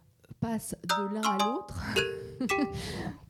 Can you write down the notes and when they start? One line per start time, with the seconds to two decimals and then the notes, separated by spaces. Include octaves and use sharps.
0.89 D5 A#5 D#6 E6 F#6 G6
1.23 G#5 C6 C#6 E6 F6
1.39 D5 G#5 C6 D#6
1.96 G4 A4 A#4 F#6 G#6 D#7
2.49 G4 G5 D6 B6 E7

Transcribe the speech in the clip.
passe de l'un à l'autre.